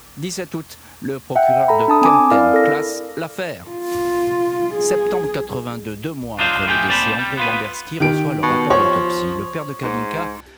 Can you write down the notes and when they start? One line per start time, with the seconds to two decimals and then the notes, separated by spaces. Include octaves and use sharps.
1.35 E5 F#5 G5
1.68 A4 A#5 B5
1.88 D4 A5 D#6
2.02 C4 G#5 D6
2.31 E4 A#4 D5 F5 F6
2.53 A4 A#6
3.70 F4
4.74 G#4
6.39 D4 D#4 F4 C5
6.66 A2 F4 G4 G#4 G5
6.88 A#3 C4 D5 A5 B5
7.19 G3
7.37 B3 F4 B4
8.00 D#3 G4 D7
8.43 B2
8.70 F3 C#5
9.83 G#2